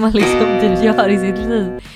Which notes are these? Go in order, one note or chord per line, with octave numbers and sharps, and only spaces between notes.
B2 A#3 D#5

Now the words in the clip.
man liksom typ gör i sitt liv,